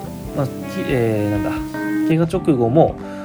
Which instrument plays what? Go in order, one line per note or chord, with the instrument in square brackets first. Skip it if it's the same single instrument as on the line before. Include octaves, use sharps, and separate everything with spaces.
[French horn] D3
C#4
D#4
[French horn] G#3 [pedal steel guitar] D#4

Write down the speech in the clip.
まあえー、なんだ。怪我直後も